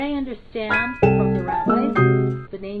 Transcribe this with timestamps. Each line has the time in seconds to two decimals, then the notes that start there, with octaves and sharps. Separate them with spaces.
0.69 B5 F6 G#6 B6 D#7
1.02 C2 A4 G5 E7
1.48 G#5 A5
1.66 G#3 A#3 E6
1.95 C3 G#3 F#4 D#6 G6 C7